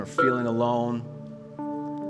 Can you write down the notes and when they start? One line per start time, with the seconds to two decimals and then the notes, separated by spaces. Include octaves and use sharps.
0.18 E4 B4 E6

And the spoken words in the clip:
or feeling alone.